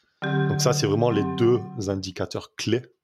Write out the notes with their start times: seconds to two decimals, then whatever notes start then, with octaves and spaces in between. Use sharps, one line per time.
0.22 D3 F#3 C4 G4
1.10 F#3 C4 G4